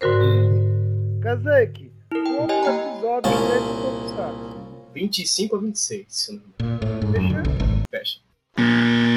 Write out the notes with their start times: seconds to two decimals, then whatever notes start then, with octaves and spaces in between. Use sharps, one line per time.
0.01 G#2 D3 F#4 A#4 C5
2.12 E4 A#4
2.26 G5
2.49 G4 C#5 D#5 G#5
2.63 A#3 G5 A#5
3.24 C2 A#2 C#4 A5
6.60 A#2
6.82 A2
7.02 G#2
7.16 F#2
7.30 D3
7.45 B1
7.60 G#1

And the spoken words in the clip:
Uhum. Kazeke, quantos episódios teve o Tokusatsu? 25 a 26, se não me engano. Fecha? Fecha.